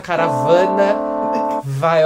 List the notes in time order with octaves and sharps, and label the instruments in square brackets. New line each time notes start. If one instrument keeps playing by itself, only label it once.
[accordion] A3 C4 D4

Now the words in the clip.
caravana vai,